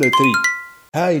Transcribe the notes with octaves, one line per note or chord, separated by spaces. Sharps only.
C7
C6
D#7
F6
B6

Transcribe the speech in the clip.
لل three هاي